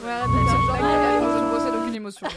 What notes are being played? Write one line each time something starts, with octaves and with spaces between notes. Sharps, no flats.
B1 F2 C#6
D4 G#4
E4